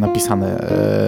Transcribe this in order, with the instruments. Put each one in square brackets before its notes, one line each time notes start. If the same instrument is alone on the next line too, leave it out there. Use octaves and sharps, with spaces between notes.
[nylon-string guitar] F4
D#4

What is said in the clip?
napisane